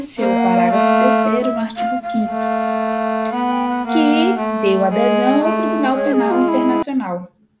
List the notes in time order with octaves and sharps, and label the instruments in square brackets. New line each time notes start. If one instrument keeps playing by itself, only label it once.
[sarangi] A#3 [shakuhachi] C5
[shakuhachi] F#5
F5
[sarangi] A3
[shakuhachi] E5
E5
F5
F5
[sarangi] A3
[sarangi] B3 [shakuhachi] F#5
[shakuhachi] G5
F#5
[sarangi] A#3 [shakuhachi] F#5
[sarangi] A3
G#3
A3
[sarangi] G#3 [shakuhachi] C#5
[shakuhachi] G#4
F4
E4